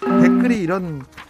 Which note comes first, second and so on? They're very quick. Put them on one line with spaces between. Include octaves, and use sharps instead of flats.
G4 B3 F#3